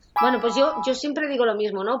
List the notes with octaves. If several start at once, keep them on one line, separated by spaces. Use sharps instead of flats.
G#5 B5 D6 E6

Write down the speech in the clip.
Bueno, pues yo, yo siempre digo lo mismo, ¿no?